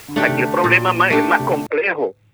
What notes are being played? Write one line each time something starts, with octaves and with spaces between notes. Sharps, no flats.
D3
D#3 A3 D4 G4
C3
D3
A#2
A3 D4 G4
C3
D3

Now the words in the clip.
Aquí el problema más, es más complejo